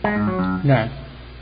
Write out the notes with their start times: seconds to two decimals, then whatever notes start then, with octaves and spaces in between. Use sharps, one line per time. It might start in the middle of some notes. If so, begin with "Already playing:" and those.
0.04 G#3
0.16 G#2
0.27 F#3
0.39 F#2